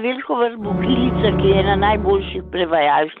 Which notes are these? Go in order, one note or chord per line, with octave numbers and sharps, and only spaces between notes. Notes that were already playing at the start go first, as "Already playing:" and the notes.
G#1 D2 G#2 D3 F3 F#3